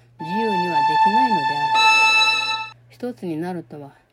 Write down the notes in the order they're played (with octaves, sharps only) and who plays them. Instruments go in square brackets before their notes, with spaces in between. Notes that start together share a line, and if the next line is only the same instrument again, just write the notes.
[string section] A5
[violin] E6